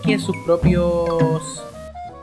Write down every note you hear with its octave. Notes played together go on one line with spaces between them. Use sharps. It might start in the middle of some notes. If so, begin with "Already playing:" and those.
E3 G#3 C4
C#7
C#2 D3 D#3 F3 F#3 A3
C5 C#6
D3 D#3 C4 B4 G#6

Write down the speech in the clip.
que sus propios